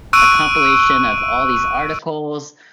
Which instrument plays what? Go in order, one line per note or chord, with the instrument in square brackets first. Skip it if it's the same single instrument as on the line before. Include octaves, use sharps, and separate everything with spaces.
[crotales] C#6 E6 F#6 D7 D#7